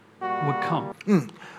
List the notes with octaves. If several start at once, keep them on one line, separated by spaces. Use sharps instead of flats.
A#2 G3 A#3 F#4